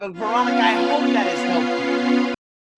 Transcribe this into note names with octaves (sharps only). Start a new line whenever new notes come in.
B3 C#4 F4 F5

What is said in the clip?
But Veronica, I hope that has helped you.